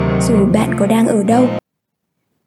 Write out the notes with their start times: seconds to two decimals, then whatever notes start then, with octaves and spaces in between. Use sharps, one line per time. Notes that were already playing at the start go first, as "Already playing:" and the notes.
Already playing: D2 C3 D#3 F#3
0.50 C3 F3 A3
1.25 A#2 F3 G#3 C4 D#4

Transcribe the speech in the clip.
dù bạn có đang ở đâu.